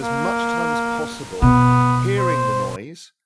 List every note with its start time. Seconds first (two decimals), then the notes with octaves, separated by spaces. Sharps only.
0.02 A#3
1.42 B2 B3
2.18 C5